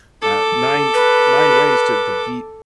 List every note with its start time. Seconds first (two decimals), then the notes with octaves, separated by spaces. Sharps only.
0.22 A4 D6
0.94 B4